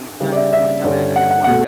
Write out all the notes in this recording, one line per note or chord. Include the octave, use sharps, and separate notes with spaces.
C#3 G3 D4
D5
E5
E5
G2 D3 G3 C#4
F#5
F#5
B2 A3 F#5